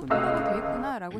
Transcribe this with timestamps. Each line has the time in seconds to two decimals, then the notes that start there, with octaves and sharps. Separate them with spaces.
0.10 C#2 A3 D#5 F5 E6 F#6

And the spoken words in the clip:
되고 통과가 되겠구나라고